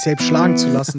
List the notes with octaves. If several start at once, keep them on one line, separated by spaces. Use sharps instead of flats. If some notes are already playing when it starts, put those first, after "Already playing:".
Already playing: G5
E3 B3